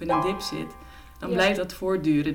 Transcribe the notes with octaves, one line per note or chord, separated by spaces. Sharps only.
C5 G5 G#5 B5 C6 D6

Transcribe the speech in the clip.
in een dip zit, dan ja. blijft dat voortduren.